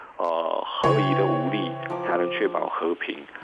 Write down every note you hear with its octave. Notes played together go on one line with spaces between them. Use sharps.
C#3 E3 C5 C#5 G5
F3 A#5 D6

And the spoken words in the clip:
呃合宜的武力才能确保和平，